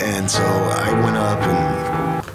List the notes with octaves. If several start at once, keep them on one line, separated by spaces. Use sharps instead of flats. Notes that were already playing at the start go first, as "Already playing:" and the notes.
Already playing: G#1 G#2 D#3
A1 A2 E3 D#5
A1 A2 E3
D#2 C#3 E3
D#2 C#3 E3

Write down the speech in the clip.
and so I went up and